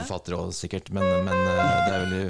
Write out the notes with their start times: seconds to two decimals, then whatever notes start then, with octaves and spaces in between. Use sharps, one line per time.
1.00 C#5
1.31 C5
1.59 F5
1.92 F#6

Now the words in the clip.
forfatter også, sikkert, men, men eh, det er veldig